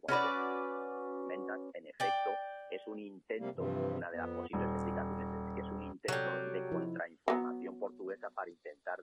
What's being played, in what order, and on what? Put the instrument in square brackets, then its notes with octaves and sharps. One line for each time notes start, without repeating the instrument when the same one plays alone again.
[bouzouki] C#4 F#4 B4 D5
D5 G5
[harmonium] C3 G3 A#3
G2 C3 E3 F3
F2 B3
[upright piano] D#1
[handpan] C3 A4 [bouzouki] F#3 G3
[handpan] F3 D#4 E4
[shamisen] F#3 B3